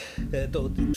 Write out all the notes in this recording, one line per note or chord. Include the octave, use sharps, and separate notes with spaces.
F1
C3
F#2
D4